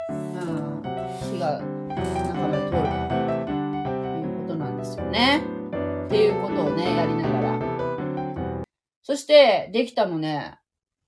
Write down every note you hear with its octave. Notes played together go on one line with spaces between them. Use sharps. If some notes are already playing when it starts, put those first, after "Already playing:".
Already playing: E5
D3 F#3 A3
A2 E3 B3 D4
C3 F#3 C4 F#5
E5
F#5
C3 G3 C4
D3 G3 C4
G5
E2 C3 F#3 F#5
G5
D3 G3 C4 F#5
D5
E2 C3 G3 F#5
G5
F#5
C3 E3 A3 C4 F#5
E5
D3 G3 D4 F#5
F#5
C3 G3 C4 G5
F#5
A2 F#3 C4
B2 G3 B3 D4 F#5
E5
E2 B2 G3 C4 D5
C5
A2 F#3 B3 D4
F#2 E3 B3 D4 D5
C3 F#3 B3 G4
A4
A2 E3 G3 D4 A4
B4
B2 A3 D4 A4
B4
A4
B2 A3 D4 G4
A4
C3 E3 B3 A4
B4
D3 F#3 C4
G5
E2 B2 G3 C4 F#5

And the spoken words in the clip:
うん、火が中まで通るということなんですよね。っていうことをね、やりながら。そして、できたのね、